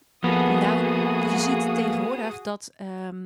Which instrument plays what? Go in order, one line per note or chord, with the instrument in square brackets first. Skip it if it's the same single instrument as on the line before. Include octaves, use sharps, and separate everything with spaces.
[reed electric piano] F3 [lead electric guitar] A#3 A4 [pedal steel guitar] B3 [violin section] F#4 G#4 D#6